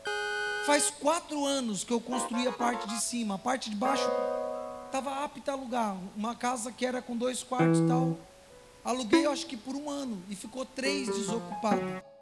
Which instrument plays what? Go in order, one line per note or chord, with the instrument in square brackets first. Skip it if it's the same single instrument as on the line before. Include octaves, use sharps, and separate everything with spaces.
[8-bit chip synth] G#4 G6 [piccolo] F#6
[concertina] A#3 D#4 F4 G4 B4 C5
C5 C#5 F5 A5
G#4 A#4 B4 C#6 D#6
C#4 D#4 E4 F#4 G#4 B4
F4 A4 A#4 C#5 F5
F5 G#5 C6 D6 D#6
[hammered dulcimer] B3 C5 C#5 D#5
[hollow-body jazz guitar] E3
[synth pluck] E4
[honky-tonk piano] G3
G3
F3
G#5
F#3